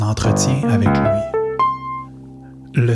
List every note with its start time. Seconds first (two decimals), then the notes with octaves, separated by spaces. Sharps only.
0.24 G1
0.63 A#3
0.86 C#2
1.05 E5
1.34 A4
1.59 C6